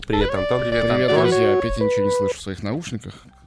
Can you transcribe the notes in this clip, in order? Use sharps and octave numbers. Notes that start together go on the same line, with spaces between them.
A4
B4
C#5
D5
D5
F#4 D5
C#5
B4
C#5
B4